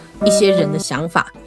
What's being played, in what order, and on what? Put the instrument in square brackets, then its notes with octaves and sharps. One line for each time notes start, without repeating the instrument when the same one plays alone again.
[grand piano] G3 [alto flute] D#5
[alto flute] D5
[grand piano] G3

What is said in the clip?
一些人的想法，